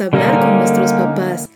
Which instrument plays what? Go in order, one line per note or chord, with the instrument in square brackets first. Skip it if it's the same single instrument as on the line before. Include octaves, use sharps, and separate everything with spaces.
[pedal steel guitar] D3 G3 A#3 C#4 D#4